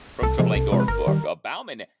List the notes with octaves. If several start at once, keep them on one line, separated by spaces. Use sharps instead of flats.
C2 A4
C3 F3 G#3
C2
C3 F3 G#3
B4
G1 A#4
D#3 G3